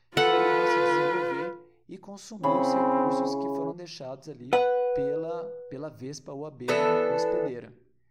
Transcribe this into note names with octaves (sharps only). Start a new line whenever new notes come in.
F4 A4 B4 F#5
C#3 C4 E4 B5
B4 F#5
E3 B3 D4 A4